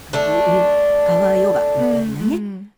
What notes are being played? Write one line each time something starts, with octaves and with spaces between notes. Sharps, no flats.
A3 D4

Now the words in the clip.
あのパワーヨガみたいなね、うん。